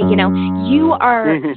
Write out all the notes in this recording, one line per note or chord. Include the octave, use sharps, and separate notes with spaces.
F#2